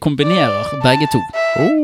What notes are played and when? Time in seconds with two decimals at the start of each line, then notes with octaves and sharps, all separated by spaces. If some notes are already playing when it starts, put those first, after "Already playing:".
0.22 D5
0.82 A5
1.35 E5